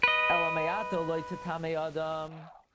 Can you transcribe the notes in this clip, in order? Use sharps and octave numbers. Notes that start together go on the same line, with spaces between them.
B4 D#5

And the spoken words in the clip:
Elameyato loy tame adam.